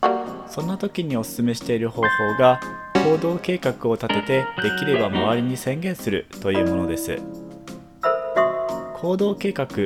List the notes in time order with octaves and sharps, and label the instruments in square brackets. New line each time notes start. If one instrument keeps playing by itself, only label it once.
[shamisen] G3 A#3 F#4
[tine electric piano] C6 G6 A6
[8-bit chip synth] G3 C#4 F#4
[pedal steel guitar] G#3 D4 A#4
A#4
F#3 F#6 G6
G4 G#4 C5 C#5 E5
G3 A#3 D#4 F#4
F#3 F4
[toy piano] E4 A4 D5 D#5 B5
A4 A#4 C5 E5 B5 E6
F#4 D#5 E5 C6 C#6 D#6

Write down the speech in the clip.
そんな時におすすめしている方法が行動計画を立ててできれば周りに宣言するというものです。行動計画